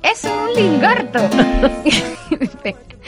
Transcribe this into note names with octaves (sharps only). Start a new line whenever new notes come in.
D4 F5 A#5
A#2 F#3 G#3 B3
D3 G#3 F#4 C#5 A5
A#3 C4 F4 A4 D#5
B3 E4